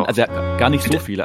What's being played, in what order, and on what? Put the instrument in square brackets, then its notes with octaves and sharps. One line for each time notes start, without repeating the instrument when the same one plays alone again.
[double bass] F2 C#4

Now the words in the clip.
Ein, also gar nicht so mit, viele.